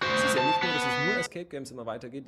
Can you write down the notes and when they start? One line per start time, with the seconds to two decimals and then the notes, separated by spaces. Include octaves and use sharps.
0.02 F#4 C5
0.38 A5
0.63 B3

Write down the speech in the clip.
Es ist ja nicht nur, dass es nur Escape Games immer weitergeht.